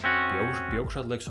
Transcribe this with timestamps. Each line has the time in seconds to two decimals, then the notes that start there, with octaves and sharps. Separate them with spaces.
0.04 C4 C#4 F#4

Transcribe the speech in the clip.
pieauguši, pieaugušā liekas,